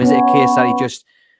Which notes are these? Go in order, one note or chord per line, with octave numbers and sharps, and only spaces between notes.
B3 C#4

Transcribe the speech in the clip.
Is it a case that he just